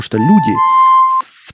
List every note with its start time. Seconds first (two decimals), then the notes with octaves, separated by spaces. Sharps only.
0.17 A5
0.56 C6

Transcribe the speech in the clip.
что люди в